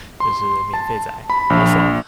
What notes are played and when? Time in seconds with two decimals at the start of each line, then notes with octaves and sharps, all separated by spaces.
0.20 C6
0.74 A5
1.30 B5
1.50 A#1